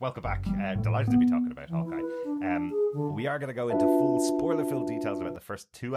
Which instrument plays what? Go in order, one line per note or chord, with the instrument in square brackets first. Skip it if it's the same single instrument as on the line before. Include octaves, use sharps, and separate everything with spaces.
[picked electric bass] F#1
G3
A2
B3
[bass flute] E3
E4
B4
D4
D4
G#4
D3
[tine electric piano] D4 F4 F#4 B4 E5 A5